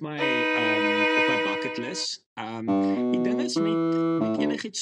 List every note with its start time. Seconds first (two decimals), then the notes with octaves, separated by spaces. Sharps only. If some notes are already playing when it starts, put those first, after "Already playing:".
0.18 D#4 B4
2.67 G2
2.96 B2
3.56 E3
4.20 A2
4.38 D2